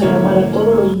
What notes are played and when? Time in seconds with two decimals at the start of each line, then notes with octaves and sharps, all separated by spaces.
0.02 D3 A#3 E4 C#5